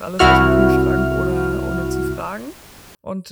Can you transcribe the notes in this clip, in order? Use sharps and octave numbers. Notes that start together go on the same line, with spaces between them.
C2 E4 F#4 F6